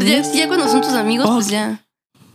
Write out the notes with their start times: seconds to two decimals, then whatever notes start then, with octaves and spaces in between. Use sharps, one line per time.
0.14 D3 G5
0.65 A4 G#5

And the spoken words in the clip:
Ya, amigos. ya cuando son tus amigos, Oh, pues ya.